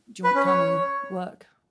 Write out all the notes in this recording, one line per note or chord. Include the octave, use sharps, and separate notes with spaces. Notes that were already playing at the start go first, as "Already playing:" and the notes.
B4
C#4
C#5